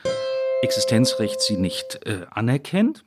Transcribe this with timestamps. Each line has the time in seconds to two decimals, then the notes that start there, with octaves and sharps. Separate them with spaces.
0.05 C5 E5